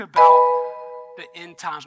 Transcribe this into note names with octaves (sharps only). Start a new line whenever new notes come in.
B4 D#5 G#5 B5